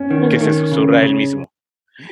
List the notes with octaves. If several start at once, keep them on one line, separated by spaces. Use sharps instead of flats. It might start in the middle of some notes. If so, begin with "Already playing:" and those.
Already playing: C#4
D#3
D#3
C#3
C#3